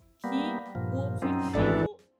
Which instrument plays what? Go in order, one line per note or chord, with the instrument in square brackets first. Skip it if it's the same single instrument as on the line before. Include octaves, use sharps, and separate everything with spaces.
[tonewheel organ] G3 A#3 B3
G2 A#2 F3
[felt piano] F#2 [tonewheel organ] C4 D#4
[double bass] G#1 E3 [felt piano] A3 D4 E4 [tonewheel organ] A4